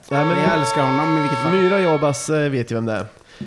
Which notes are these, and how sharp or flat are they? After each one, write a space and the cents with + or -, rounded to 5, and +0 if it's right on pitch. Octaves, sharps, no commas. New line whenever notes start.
A4 +35 C#5 +0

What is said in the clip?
men men, jag älskar honom i vilket fall. Myra, och Basse vet ju vem det är.